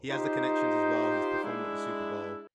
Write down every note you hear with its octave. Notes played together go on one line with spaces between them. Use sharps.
D#4 F4 G4 C5
G#3 D4 E4